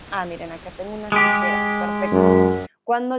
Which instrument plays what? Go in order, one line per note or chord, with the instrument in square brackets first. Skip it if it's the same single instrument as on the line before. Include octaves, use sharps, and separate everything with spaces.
[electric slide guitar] G#3 G4
[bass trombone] F#2